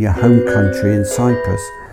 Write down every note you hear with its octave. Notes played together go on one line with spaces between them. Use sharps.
C4 F#4 B4 G6
C4 D5 F#6 G#6
C5
G#4 B4 E5
B5 G6 A#6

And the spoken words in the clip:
your home country and Cyprus.